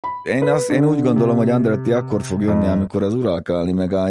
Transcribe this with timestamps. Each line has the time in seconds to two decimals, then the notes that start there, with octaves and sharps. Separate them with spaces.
0.04 B5
0.42 B4
0.70 D3
1.16 C3
2.48 F2